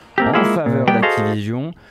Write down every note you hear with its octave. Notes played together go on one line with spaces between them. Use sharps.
A#3 C4 G4
G#3 A#3 D4 E4 F4 G#4
A#2
G3 A#3 B3 G4 G5
F#4 G#4 A4 C5 D#5 F5